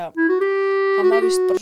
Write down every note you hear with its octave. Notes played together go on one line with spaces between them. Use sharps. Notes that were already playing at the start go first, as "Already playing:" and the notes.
E4
F#4
G4
F#4
G4
F#4